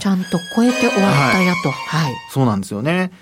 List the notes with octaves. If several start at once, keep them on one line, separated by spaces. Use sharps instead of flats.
G#6
B3 C4 D#5 B5 D#6 G6
C6 C#6 C#7 D7
A#5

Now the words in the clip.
ちゃんと超えて終わったやと。はい。はい、そうなんですよね。